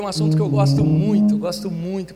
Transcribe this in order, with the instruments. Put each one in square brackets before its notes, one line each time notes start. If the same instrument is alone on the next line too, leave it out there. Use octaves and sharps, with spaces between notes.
[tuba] D#3
C#3
D#3
G#3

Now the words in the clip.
é um assunto que eu gosto muito, gosto muito,